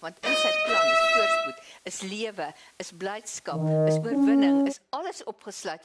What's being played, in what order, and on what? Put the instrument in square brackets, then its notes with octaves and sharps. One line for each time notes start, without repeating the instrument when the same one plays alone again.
[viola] D#5
E5
[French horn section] D#3
C#4